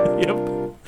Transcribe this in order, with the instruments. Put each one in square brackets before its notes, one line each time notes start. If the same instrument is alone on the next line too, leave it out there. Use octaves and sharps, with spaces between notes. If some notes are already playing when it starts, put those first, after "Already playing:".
Already playing: [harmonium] C3 G3 D4 F4 A#4 [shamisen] D5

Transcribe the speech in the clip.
yep.